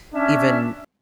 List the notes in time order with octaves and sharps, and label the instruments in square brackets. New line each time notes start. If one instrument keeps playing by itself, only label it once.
[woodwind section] C#4 E5 [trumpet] D4